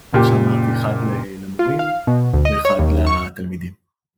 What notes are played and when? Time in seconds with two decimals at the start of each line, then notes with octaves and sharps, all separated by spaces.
0.13 F#1 A#2 G4
1.59 F4
1.79 F5
2.07 B2
2.33 D2
2.45 D#5
2.65 C#5
2.79 D#2
3.07 C#6